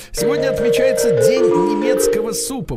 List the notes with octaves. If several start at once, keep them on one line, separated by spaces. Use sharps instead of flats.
D3 A3 D4 A#4 D5
C5 D#5
A#4 D5
C5 D#5
A#4 D5
A4 C5
F4 A4
D4 F4
D4
A4 C5
G4 A#4